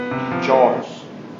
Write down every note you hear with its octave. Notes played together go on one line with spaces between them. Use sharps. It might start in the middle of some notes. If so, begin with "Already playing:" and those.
Already playing: B3
C3
F3
A#3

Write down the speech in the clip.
jars,